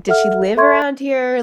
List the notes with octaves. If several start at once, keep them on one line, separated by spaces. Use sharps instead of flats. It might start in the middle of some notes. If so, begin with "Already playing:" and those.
A4 E5 F#5 F6
A4 E5 C6 C#6 G#6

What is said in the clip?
Did she live around here?